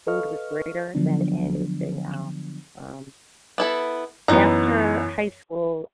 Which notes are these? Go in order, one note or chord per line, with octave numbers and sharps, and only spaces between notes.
A4 B4 D#5 F5 C#6 F6
D3 F3 F#3 B3 D4
B3 E4 A4
F#2 E3 B3 D#4 A#5